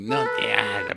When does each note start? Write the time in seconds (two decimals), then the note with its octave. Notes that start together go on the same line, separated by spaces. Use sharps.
0.08 A4
0.26 B4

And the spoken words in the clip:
não tem água